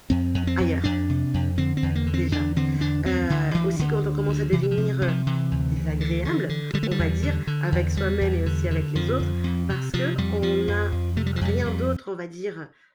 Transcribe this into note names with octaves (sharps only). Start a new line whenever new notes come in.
F2 C4
F2
C4
F2
F2 D4
C3
F2
D3 C4
C4
E2
A#3
D3
C4
E2 D4
D3 C4
E2 D4
D2 C4
D2 D3
D2 E3
D2 D3
D2
D2
C3 E3
E3
F3
C3
C3
F3
C3 E3
D2
D2
D3
D3
D3
D3 G3
A3
G3
E2
D3
D3
E2
E2 G3
E2
D3
D3
F2 F3
F2
F2
C3
C3 F3
F2 G3
F2 F3
F2
F2
C3 A3
G3
F3
F2 G3
F2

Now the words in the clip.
ailleurs, déjà. Euh, aussi, quand on commence à devenir euh, désagréable, on va dire, avec soi-même et aussi avec les autres, parce que on n'a rien d'autre, on va dire,